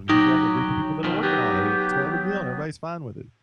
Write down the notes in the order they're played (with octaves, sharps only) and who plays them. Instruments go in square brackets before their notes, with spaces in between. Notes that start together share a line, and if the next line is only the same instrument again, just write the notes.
[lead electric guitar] F#3 G4 [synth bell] D#4
[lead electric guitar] B2 D#3
[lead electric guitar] F#3 B3 [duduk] G4